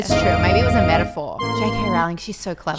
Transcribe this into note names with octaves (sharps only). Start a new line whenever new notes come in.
G1 E2 G#2 D#5 F5 D7
A1 A#3 C6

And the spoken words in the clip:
It's true. Maybe it was a metaphor. J.K. Rowling, she's so clever.